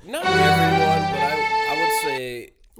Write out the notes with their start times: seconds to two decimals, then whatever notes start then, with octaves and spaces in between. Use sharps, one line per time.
0.24 F#2 E3 G3 F#4 F#5
0.70 G4 G5
1.16 A4 A5